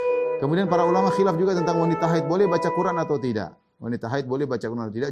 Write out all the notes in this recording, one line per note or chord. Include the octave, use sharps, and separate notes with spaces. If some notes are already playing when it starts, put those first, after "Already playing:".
Already playing: B4
D#2
D#3
G#2
G#2
D#3 B4
E2
E2
D#3
E2
E2
D#3 A4
E2
E2
E3
F#2
F#2
E3 B4
A2